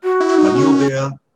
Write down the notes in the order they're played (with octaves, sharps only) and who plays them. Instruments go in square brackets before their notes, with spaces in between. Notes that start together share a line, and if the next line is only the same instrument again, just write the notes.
[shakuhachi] F#4
[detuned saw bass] E4
D#4
C#4